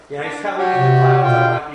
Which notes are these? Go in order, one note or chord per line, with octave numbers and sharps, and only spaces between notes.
D4
F#4 G4 C#5
C3
B2 F4 G5